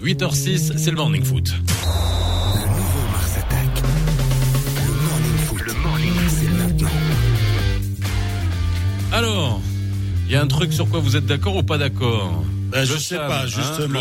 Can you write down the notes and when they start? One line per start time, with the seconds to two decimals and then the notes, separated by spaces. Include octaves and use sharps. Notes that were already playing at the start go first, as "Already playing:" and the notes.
0.09 C#3
0.31 C#3
0.51 D#3
0.74 D#3
0.95 D#3
1.15 C3
1.37 F2
2.44 G2
2.65 G2
2.86 F2
3.07 F2
3.50 C3
3.73 C3
3.93 D#3
4.14 C3
4.58 C#3
5.01 D#3
5.86 D#3
6.06 F3
6.28 D#3
6.50 F3
6.71 D#3
6.92 D#3
7.14 A#2
7.35 G#2
7.56 G2
7.98 G2
8.41 F2
8.84 G2
10.12 F2
10.34 C3
10.55 D#3
10.76 G#2
10.98 G#2
11.19 G2
11.40 F2
11.61 G2